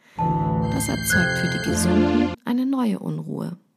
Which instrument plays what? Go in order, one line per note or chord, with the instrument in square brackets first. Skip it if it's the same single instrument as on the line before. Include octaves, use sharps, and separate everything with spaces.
[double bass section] A1 D2 E3 [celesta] A5
[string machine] G6 C7
[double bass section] F2 C3 [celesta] F#6 G#6
[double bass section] F2 F3 A3 [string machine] D4 F4